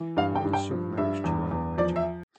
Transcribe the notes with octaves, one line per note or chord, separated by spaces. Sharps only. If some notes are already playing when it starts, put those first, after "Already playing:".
Already playing: E3
G2 F5
G5
G2
G5
F3
G2 E5
E2
E2
F3 D5
E5